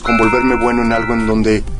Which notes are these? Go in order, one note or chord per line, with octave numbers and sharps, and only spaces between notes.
E6 F#6 C7 D7 E7
A#5 C7
F6 B6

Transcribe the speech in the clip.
con volverme bueno en algo en donde